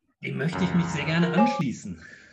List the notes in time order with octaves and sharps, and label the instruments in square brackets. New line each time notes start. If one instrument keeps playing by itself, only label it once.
[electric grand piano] C#2 F#2
F4 A#4
[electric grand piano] C5 D6 [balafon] C#5 G#5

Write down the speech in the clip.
Dem möchte ich mich sehr gerne anschließen.